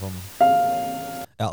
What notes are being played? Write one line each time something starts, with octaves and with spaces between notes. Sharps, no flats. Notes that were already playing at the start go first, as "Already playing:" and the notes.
F5